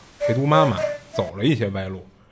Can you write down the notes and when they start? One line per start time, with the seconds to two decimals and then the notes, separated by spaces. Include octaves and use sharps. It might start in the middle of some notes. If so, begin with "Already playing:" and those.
0.20 D5
0.52 C#5
0.77 D#5
0.82 D5
1.14 E5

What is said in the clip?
陪读妈妈走了一些歪路。